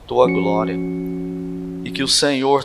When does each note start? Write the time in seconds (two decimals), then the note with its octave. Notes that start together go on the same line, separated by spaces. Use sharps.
0.25 F3 C#4 F#4 C#7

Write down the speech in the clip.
tua glória e que o Senhor